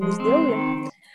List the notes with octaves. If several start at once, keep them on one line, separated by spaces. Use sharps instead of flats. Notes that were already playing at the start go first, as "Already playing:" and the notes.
Already playing: F3 G#3
C4
D#3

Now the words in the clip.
не сделали.